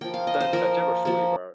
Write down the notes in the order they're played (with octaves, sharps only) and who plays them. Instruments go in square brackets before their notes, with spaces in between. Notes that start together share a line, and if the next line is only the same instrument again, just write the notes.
[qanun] F3 A#3 G5
F5
D#5
C5
F3 A#3 A#4
F3 A#3